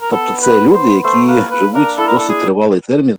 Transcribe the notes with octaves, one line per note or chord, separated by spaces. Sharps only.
A#4
B3 A4
B4
C5
A3 C5
A#3 B4
B4
D4 A#4
E4 A4
A#4
A4
G#4